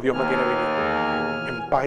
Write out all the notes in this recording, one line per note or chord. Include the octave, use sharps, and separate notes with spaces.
D#2 G#5 F6